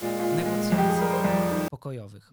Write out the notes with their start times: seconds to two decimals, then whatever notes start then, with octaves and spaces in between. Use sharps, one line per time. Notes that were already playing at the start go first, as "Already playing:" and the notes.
Already playing: A#2 G#3
0.20 A#2
0.46 G#3
0.72 F2
0.78 G4
0.90 G#4
0.98 G3 A#4
1.13 C5
1.25 F2 D5
1.51 D#3